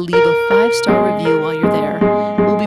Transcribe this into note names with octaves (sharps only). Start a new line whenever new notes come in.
A#4
A#4
G#3
A#4
G#3
G#3
G#3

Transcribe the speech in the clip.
leave a five star review while you're there. We'll be